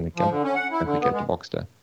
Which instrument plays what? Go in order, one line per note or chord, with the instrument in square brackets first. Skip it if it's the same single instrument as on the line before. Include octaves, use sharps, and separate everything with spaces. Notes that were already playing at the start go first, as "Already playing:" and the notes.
[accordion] F3
D3
C#4
F#5
E4
D3
B3
G#3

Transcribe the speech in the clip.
nyckeln. Sen skickar du tillbaks det